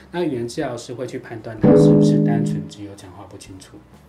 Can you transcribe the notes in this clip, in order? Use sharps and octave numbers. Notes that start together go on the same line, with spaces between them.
D#3 G#3 B3 D4